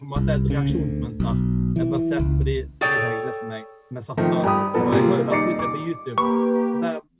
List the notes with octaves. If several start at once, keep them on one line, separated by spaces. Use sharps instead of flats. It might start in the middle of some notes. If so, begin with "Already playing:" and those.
C2
C#3
D2
B1
E3
C#2
G#4 A4 C#5 D5 G5
D#3 F3 A3 C4
G2 G4 B5 D#6
E1 B2 F#3 A4 B4
C3 G3 A#3 F4 G#4
D#1 D#4 D5 D6 C7 C#7
D6
A#3 G4 B4 C#6